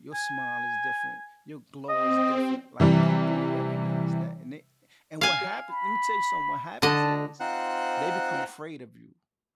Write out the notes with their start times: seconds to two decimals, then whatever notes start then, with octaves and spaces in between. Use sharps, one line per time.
0.14 G#5
1.89 C4 D#5
2.80 C3 E3 G3
5.21 F5 G#5
5.70 B5
6.82 D3 D#5 A5
7.40 C4 D#4 F4 C5 F#5 F#6